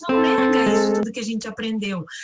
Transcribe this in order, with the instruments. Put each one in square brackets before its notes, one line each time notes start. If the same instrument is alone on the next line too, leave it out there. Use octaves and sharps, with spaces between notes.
[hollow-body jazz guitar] C4 [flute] A4
[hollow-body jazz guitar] C4
G#3